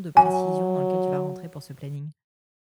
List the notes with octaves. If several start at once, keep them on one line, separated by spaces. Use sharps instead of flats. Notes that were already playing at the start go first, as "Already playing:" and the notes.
F#3 G#5